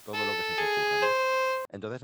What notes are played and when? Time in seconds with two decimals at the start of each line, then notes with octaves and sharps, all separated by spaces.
0.14 A4
0.58 G#4
1.02 C5